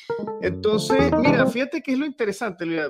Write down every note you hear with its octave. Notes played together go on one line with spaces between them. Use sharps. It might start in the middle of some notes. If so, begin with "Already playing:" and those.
A#4
G#3
A4
F#2
D3 F3 A3
A4
E2 G#4
D#4
C3 E3 G#3 D4
C4